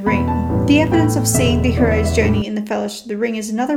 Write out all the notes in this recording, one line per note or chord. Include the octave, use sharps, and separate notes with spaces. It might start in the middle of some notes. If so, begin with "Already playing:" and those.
E2 B2 B3 B5
A5
A1 G2 E3 G3 B3
A2 E3 B3 G5
E1 E2 D3 E5
E2 D3 B3 E4 D5
E5
E5
A2 G3 D4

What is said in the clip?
Ring. The evidence of seeing the hero's journey in the Fellowship of the Ring is another